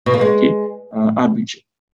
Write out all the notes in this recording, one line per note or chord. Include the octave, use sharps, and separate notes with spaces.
B2
A#3
G#3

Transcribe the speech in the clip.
euh, un budget.